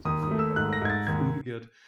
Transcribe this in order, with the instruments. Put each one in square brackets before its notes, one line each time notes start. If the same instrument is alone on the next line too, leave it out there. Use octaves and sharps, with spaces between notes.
[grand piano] D#2 D#6
D#6
A3
E6
G#2 F#6
A#6
G#2 G#6
A6
D#2 G#6